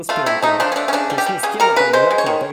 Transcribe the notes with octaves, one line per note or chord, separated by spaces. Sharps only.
A3 F4
C3 E4
A3 D#4
F3 D4
C#4
A3 D4
C#4
C#3 D4
G3
G4
G3
C#3 G#4
G3 A#4
C#3 B4
G#3 C5
G#3
C#5
D#3